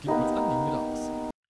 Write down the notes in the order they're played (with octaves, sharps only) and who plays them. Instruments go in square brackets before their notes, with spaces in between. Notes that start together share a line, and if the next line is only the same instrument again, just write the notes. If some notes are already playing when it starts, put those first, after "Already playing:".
[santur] A#3 B3 D#4 G4